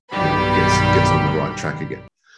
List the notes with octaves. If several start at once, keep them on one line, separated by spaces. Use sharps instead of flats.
B1 G2 D#3 G3 G4 B5